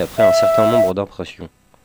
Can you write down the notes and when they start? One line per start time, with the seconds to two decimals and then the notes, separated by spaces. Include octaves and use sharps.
0.18 E5